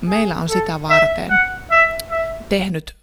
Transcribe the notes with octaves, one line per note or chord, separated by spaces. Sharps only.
G#4
A4
E5
F#5
E5
E5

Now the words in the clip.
meillä on sitä varten, tehnyt